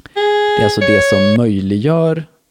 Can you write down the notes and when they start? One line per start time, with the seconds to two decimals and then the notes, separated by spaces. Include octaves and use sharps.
0.17 G#4
0.82 C#5